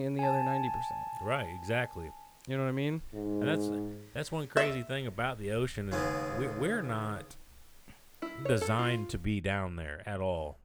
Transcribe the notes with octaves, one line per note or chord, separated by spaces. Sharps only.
G#5 A5
G#2
E5
D#2 C#3 G#3 B3
E4
C#5
A4
F4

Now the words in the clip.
in the other 90%? right, exactly. You know what I mean? And that's that's one crazy thing about the ocean is we we're not designed to be down there at all.